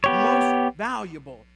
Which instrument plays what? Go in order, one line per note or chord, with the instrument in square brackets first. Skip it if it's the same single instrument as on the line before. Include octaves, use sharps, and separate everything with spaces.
[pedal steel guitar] B3 G4 C#5